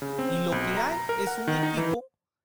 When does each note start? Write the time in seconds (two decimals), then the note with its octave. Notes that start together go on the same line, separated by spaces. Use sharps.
0.02 C#3
0.19 C4
0.52 B1
0.77 A#5
0.92 A#5
1.09 A#4
1.27 F#5
1.47 D#3
1.63 D#4
1.77 E3